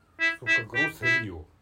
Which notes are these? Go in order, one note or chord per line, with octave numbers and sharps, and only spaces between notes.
E4
E4
G4
E4